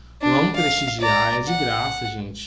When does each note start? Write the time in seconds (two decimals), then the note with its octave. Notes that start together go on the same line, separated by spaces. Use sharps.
0.22 D4
0.55 F5
1.00 D5 A#5
1.48 F#5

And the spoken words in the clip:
vamos prestigiar, é de graça, gente.